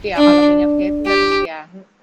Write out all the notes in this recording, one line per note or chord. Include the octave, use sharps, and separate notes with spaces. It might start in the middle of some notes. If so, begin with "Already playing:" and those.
D4
G4